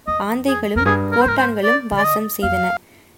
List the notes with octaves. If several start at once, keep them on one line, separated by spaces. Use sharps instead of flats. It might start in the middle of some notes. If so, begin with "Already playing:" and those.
F2 D#5
G#4
F2 A#4
G2 G#4
A#4
C5
G#2 A#4
C5
D5
D3
D5
D#5
F2 F5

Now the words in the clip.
ஆந்தைகளும் கோட்டான்களும் வாசம் செய்தன.